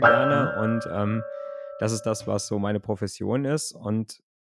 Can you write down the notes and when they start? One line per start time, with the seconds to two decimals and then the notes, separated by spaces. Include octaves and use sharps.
0.02 C#5 D5 E6 F6 G6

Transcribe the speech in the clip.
gerne mhm. und ähm, das ist das, was so meine Profession ist und